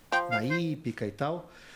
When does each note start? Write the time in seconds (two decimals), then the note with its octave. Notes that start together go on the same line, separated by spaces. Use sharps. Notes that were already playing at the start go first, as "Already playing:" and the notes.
0.12 F3 G5
0.31 F5
0.50 C5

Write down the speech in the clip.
na hípica e tal.